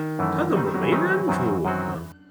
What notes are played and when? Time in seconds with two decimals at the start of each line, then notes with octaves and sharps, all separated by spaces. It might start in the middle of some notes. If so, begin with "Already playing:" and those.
Already playing: D#3
0.19 F#2 E3 A3
0.51 F#3
0.55 D#3 G3 A3 C4 D#4
0.74 F#3
0.82 E3
0.90 D#3 F#3 A3 C4 D#4
1.28 F#2 D#3 E3 F#3 C4 F#4
1.65 F#2 D#3 F#3 C4 F#4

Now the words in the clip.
他怎么没认出我呢？